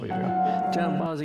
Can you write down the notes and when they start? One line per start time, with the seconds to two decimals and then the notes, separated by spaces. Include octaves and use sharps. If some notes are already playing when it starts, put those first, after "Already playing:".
0.10 F#3 F#5
0.24 F#5
0.28 F4
0.37 F5
0.45 A3 F#5
0.62 F#3 F5
0.80 F#3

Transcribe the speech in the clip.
buyuruyor. Cenab-ı bazı